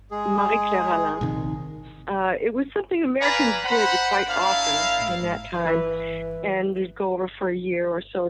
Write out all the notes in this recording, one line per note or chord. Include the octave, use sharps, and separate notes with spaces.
G#3 G#4
A#1 C3 D#3
B4 D5 F5 G#5 A#5 B5
C5 F#5 B5
A#3 D4 E4 F5
E3 B4 E5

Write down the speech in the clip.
Marie Claire Alain. Uh, it was something Americans did quite often in that time, and we'd go over for a year or so.